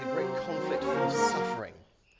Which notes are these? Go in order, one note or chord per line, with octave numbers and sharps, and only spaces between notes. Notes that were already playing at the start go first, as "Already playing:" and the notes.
Already playing: C4 C5
C3 F#3
G#2
D#3 F#3
D#2 C#4 C#5
C#4 C#5
C5
C#3 F3 A#3 A#4
G#2 A#3 A#4
F#3